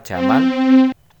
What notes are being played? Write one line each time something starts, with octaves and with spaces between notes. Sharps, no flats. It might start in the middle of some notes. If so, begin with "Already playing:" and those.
C4